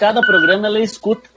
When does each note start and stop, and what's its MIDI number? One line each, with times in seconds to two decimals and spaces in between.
0.23 0.51 90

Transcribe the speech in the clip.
cada programa ela escuta.